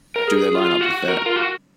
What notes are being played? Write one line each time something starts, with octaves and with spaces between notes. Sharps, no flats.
A#4
G#4
F4
F#4
A#4
F4
F#4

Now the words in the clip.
Do they line up with that?